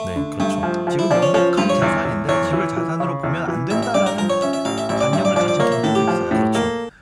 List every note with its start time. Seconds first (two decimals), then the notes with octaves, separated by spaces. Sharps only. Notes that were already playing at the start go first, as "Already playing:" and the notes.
Already playing: A3
0.16 D3
0.40 G2 A3
0.63 F3
0.87 F3
0.99 E4
1.11 F3 D4
1.22 C#4
1.34 F3 C#4
1.57 G2 F4
1.70 C#5
1.82 E2
2.05 E2
2.29 E2 C#5
2.53 E3
2.76 E3
3.00 C#3
3.23 E2
3.48 E3
3.70 A1 E5
3.83 E5
3.94 G2 D5
4.06 A#4
4.18 F3 A#4
4.30 C#5
4.42 C#4 E5
4.53 E5
4.65 A1 F5
4.78 E5
4.89 A1 E5
5.01 D5
5.13 G2 E5
5.25 D5
5.36 F3 D5
5.48 D5
5.60 A#3 C#5
5.72 E5
5.83 A2 A4
5.95 G4
6.08 F3
6.31 A2
6.55 A#3 A4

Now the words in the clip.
네, 그렇죠. 집은 명백한 자산인데 네. 집을 자산으로 보면 안 된다라는 관념을 가진 분들도 있어요. 그렇죠.